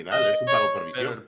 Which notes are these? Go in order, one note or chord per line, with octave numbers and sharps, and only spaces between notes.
D#5
C#5